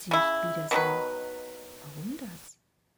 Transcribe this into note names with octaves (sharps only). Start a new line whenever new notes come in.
C#3 E4
B2 D#3 F#3 B4